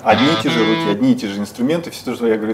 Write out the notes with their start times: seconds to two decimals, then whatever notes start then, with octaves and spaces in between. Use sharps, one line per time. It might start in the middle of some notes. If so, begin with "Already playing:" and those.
0.11 G2
0.18 A2
0.48 E3